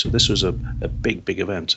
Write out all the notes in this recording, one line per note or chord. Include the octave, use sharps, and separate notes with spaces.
F1 A#1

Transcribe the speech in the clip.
So this was a, a big, big event.